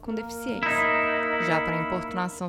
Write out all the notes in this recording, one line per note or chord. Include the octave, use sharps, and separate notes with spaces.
A#3 A#4
D#4 E4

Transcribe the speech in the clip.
com deficiência. Já para importunação